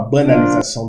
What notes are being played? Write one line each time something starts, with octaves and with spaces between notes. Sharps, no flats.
F3 A#3 D4 F4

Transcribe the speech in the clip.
banalização